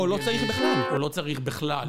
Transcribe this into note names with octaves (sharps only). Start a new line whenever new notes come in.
A4
C4 F#4